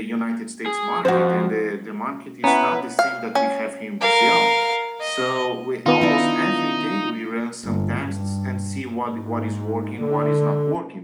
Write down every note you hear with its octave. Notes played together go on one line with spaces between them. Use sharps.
G#4
F2 F#4 C5
B3 C#4 E4 B4 F#5 A#5
F5
C#4
A#4 F5
D#5
D#3 B3 D#4 F4
D4 E4
G1
G2
G#2
D3